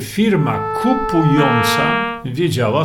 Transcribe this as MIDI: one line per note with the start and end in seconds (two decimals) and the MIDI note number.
0.34 2.06 69
1.38 2.24 58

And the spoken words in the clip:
firma kupująca wiedziała,